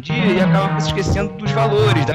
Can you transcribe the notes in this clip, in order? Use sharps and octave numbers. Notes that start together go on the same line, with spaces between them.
D#3
F#3
G#3
F#3
E3
D#3
C#3
A#2